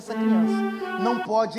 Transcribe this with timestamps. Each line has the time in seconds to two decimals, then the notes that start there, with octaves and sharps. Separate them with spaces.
0.09 A3
0.47 G4
0.84 F#4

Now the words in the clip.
essa criança, não pode